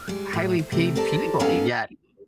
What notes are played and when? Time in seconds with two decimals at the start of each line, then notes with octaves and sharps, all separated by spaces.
0.08 G3 G#3
0.33 A2
0.59 C5
0.72 C3 A3 C4
0.96 G4 A4 A#4 C5 D5 A5
1.39 A#3 B3 C#4 D#4 A4 F5